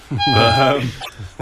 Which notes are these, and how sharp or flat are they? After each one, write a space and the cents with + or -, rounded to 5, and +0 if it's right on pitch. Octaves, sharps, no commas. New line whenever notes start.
G#5 -40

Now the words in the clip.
But um,